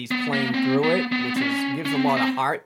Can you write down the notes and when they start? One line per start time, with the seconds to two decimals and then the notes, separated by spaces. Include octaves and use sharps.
0.11 B3
0.33 A#3
0.54 C4
0.83 B3
1.12 B3
1.36 C4
1.41 C#4
1.85 C#4
1.95 C4
2.06 B3
2.17 C4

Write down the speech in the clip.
he's playing through it, which is gives a lot of heart.